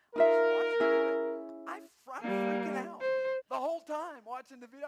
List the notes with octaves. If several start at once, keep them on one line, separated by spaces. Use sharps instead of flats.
D#4 F4 A#4 E5
C#4 E4 G#4
G3 A#3
C5